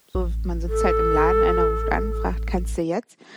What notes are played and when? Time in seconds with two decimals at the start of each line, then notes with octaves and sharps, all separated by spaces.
0.15 A1
0.68 A4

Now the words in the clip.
So, man sitzt halt im Laden, einer ruft an, fragt, kannst du jetzt?